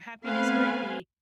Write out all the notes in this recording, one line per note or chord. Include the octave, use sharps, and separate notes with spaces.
A3 B3 C4 B4 F5 G#5